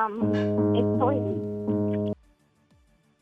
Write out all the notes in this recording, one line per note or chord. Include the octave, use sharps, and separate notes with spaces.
G#2
G#2
G#2
G#2
G#2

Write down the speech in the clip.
estoy